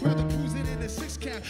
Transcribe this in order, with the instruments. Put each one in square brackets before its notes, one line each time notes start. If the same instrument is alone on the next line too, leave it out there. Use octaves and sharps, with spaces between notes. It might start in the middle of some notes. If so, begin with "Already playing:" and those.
[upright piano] D#3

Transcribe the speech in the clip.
Rather cruising in the six cap.